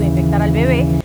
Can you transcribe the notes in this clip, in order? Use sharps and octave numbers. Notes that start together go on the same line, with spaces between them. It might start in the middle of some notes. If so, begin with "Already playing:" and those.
Already playing: D#2 C#3 E3